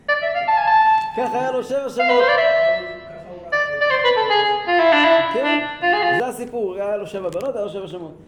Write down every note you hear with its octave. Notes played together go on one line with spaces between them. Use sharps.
D5
E5
F5
A5
G#5
A5
F5
B4
C5
D5
E5
D5
D5
C5
B4
A4
G#4
F4
E4
D4
E4
D4
F4
G#4
F4